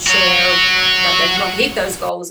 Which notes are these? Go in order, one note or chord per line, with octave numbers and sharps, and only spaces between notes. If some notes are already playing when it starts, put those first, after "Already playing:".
F#4 C#5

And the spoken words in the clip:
share that they've not hit those goals